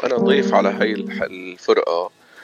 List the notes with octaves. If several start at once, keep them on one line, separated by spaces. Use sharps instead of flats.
G3 G#3 A#3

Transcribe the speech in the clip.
أنا ضيف على هاي الفرقة.